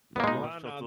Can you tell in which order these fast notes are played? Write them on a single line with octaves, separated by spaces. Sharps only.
B3 A#3 G#3 D#4